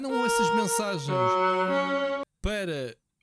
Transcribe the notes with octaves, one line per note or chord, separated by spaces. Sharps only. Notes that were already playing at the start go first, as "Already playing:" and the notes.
A#4
F#3
C#4